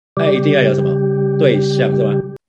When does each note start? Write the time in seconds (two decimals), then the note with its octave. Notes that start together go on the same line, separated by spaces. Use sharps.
0.17 C#3 G3 G4